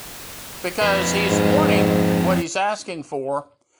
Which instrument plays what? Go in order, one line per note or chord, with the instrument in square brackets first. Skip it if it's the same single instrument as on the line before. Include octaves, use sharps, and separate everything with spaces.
[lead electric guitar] F2 B4
[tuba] G#2